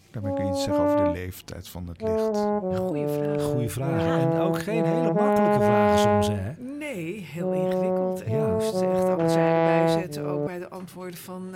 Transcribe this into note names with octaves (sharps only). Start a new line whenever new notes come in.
C#4
D4
A3
G#3
F#3
D3
E3
E3
G#3
G#3
F#3
A3
F#3
E3
D3